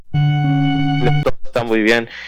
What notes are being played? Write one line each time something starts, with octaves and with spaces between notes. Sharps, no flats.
D3 F#5
C#4
D3
D3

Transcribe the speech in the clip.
todo está muy bien